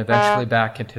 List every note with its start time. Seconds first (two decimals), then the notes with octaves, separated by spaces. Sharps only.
0.11 G#3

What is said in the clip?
eventually back into